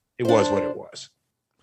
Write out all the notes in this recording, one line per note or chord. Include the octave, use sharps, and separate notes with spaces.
D4 C5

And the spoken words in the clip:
it was what it was.